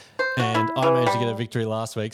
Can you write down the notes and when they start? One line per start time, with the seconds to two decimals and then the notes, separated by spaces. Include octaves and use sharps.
0.19 C5
0.40 F#4
0.55 E4
0.82 E3
1.06 G3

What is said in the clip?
and I managed to get a victory last week.